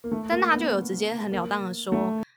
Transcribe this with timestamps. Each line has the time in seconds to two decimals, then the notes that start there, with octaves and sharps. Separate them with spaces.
0.04 A#3
0.12 A3
0.32 A#3
0.52 B3
1.32 A#3
1.92 A3